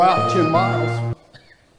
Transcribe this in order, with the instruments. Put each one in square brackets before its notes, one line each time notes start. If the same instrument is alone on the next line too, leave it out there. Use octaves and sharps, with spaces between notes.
[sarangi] D#5
[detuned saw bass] A2
A#2
[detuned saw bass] A#2 [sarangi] F5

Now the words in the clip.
out 10 miles,